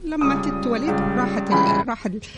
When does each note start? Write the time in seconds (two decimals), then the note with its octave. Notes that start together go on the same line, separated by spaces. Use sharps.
0.21 C#2 C#3 G3 D#6
0.87 C#2 C#3 G3
1.52 C#2 C#3 E3 G3 B5